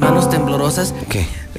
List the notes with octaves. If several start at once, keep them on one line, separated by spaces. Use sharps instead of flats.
C#2 B3 C4 F#5